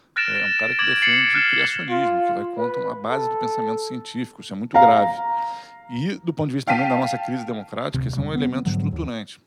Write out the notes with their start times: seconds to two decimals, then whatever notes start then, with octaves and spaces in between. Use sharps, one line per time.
0.16 F6 F#6 A6 A#6 D7 E7
0.79 D6 G#6 D7 F#7
1.02 A6 C7 C#7 F#7
1.34 F6 F#6 E7
1.90 F4
2.58 B4
3.10 A4
4.74 F5 A#5
6.67 F5 G5 A5 B6 D#7
7.94 D2 C3
8.17 E2 D3 G3
8.35 B3
8.66 G#2 D3 F3 F#3
8.92 D#2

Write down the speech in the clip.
É um cara que defende o criacionismo, que vai contra a base do pensamento científico. Isso é muito grave. E, do ponto de vista também da nossa crise democrática, esse é um elemento estruturante.